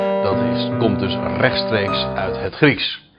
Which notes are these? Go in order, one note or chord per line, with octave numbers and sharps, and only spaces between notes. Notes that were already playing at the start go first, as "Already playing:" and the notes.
Already playing: G3 A#3
B2
B2
G3
G3
C2 D#6
A#3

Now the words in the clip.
dat is, komt dus rechtstreeks uit het Grieks.